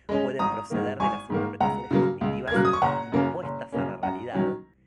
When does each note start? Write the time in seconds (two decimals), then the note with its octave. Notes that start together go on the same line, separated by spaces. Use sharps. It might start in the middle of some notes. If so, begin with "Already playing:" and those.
0.09 G#3 C#4
0.39 G#1 A#5 D#6
0.70 G#2 D#3 A#3
1.00 G#1 G#5 C#6
1.30 G#2 D#3 A#3
1.60 C#2 F#5 A#5
1.91 C#3 F#3 A#3
2.21 C#2
2.48 G#6
2.51 C#3 F#3 A#3 F#6
2.65 D#6
2.73 C#6
2.82 F#1 F#5 A#5
3.12 F#2 C#3 A#3 C#4
3.43 F#1
3.72 F#2 C#3 A#3 C#4
4.03 F#2 F#5 A#5
4.33 D#3 F#3 C#4